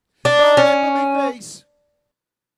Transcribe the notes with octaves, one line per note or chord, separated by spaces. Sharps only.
D4
C#4